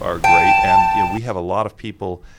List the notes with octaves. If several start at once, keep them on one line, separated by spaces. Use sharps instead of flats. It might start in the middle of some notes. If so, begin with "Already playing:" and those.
G5 A5